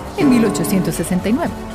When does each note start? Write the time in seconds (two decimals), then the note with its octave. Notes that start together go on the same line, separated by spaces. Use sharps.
0.20 D3 G#3 A3